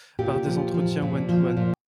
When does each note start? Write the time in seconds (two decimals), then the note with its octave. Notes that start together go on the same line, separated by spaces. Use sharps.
0.19 A#2 G4
0.46 F3
0.74 F3
1.02 A#2
1.29 F3
1.57 A#2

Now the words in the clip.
par des entretiens one-to-one?